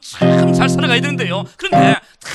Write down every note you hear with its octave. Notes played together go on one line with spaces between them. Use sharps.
C3 F3 D#5
C3 D#3 G3 F5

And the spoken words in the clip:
참잘 살아가야 되는데요. 그런데